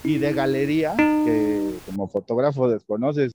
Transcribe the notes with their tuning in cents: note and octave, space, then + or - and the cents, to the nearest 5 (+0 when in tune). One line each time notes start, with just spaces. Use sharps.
D#4 +40
D#4 -35